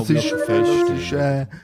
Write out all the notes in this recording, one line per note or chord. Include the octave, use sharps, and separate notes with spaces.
D5
D#4
B4
D5
F4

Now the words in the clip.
das ist, äh, Das feststellen. ist äh,